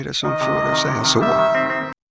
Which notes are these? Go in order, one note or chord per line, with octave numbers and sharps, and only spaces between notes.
D#3 D#5
C3
C3
D#3
C3
D#3
G3 E5
D#3
C4
C4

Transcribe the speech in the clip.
är det som får dig att säga så?